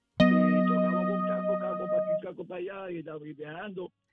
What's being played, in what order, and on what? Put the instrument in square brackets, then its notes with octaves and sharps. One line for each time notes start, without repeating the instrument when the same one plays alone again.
[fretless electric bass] F#3 B3 [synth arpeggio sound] D#5